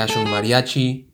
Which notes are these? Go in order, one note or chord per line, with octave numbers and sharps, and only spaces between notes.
A4
G#4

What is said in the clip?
haya un mariachi